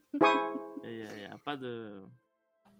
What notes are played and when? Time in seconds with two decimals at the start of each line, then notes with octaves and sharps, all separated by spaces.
0.21 E4 G#4 C5 G#5 C#6 D#6